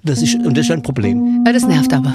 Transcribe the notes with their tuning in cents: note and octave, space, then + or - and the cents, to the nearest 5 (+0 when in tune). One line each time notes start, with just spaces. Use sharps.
A#3 +35
B3 -40
C4 -25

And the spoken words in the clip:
Das ist, und das ist ein Problem. Ja, das nervt aber.